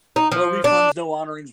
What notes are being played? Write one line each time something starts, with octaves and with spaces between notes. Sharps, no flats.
D#4
F3
D4